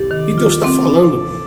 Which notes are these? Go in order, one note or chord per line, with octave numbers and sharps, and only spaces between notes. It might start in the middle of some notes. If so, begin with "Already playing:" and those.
Already playing: G4
D#3
F4
C4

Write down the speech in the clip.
E Deus está falando: